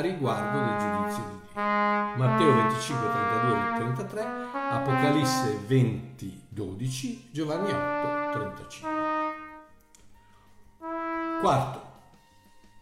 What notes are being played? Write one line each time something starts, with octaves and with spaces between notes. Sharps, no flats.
G#3
G#3
A3
A#3
B3
C#4
C4
C4
D4
D#4
E4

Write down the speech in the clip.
riguardo del giudizio di Dio. Matteo 25, 32 33, Apocalisse 20, 12, Giovanni 8, 35. Quarto,